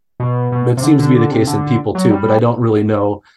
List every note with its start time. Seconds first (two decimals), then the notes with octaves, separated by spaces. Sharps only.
0.20 B2
0.52 B2
0.77 C3
0.83 D3
0.99 D3
1.15 D3
1.31 C3
1.47 D3
1.95 F#3
2.11 G3